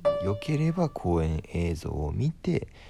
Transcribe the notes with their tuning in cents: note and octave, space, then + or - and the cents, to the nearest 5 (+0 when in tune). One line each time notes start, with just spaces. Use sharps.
D5 -20